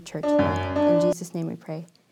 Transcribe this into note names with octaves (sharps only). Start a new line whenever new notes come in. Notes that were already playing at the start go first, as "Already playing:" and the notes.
D4
F#2
D4